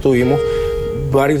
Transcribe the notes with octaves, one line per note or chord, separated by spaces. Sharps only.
G#4 A#4